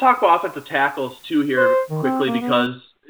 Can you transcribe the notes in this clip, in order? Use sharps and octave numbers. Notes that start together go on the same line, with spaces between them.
C5
D#3
C4
A#3
B3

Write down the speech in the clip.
talk about offensive tackles too here quickly because